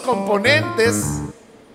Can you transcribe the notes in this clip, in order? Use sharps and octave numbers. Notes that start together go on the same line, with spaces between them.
G3
A2
F4
G#2
D2